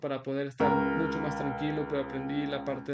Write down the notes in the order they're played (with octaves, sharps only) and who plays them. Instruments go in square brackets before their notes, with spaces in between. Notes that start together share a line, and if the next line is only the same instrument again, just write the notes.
[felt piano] C#2 A#4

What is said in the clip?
para poder estar mucho más tranquilo, pero aprendí la parte